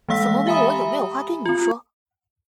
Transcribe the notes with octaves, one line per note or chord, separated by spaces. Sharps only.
E3 G#3 A#3 F5 E6 B6
G4 E5 G#5 A#5 B5 D#6
C4 F4